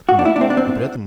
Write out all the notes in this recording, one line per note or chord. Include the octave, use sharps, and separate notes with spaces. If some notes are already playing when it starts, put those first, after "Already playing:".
F#4
D4
E4
D4
C4
D4
C4